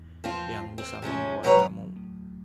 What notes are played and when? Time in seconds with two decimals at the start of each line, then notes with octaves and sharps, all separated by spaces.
0.24 F3 C4 F4
0.78 C4
1.02 C3 F3 G#3 C#4
1.43 G#2 C3 F#3 B4 C#5 A#5